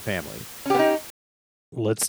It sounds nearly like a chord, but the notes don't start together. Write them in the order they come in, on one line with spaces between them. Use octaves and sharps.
C#4 G4 B3 D#4